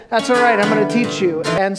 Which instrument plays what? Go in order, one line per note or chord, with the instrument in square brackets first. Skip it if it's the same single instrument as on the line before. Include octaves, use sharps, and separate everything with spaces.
[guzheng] C#4
F4 F#4 A4 B4 D5 G#5
D3 E3 G3 B3 C#4
G5
A#2
E3 D#4 F4 A4 A#4 C5